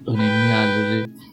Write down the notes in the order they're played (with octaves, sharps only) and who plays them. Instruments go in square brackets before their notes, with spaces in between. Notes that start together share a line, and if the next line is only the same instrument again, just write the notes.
[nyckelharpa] B4 G5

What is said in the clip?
önemli yerleri